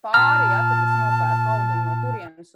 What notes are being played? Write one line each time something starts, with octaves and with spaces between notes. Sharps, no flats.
A#2 A5 A#5 F6